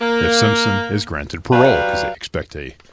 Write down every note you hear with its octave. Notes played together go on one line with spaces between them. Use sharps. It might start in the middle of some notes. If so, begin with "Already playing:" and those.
A#3
F#3 G3 B4 F5